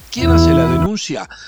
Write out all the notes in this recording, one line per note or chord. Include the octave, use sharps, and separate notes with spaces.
E2 E4